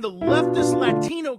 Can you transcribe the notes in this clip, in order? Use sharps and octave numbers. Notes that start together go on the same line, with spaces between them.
E4
B2 B3 D4 F4
B2 B3 D4 F4
F4
D3 A3 D4 F4